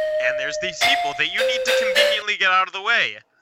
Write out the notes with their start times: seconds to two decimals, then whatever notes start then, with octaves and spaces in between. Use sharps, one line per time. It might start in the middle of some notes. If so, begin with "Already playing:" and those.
Already playing: D#5
0.82 F5
1.38 C5
1.67 C5
1.95 D5